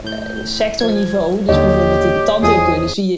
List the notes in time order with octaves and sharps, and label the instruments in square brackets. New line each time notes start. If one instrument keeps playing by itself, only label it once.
[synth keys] A2 G6
F3 G#6
[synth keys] D#2 D3 [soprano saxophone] G4 [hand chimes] C#5 D#5
[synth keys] E2 F3 D#6 [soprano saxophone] G#4